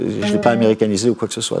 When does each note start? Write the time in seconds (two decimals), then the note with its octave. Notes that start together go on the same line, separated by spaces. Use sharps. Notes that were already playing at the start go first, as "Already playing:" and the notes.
0.22 G#3
0.43 G3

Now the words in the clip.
je l'ai pas américanisé ou quoi que ce soit.